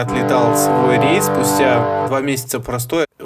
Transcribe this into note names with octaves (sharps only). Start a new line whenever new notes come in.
G2 D3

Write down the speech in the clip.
отлетал свой рейс спустя два месяца простой,